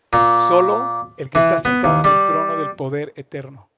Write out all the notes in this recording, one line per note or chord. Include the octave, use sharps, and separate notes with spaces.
A#2
E3
B3
D#2
G3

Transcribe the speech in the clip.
Solo el que está sentado en el trono del poder eterno.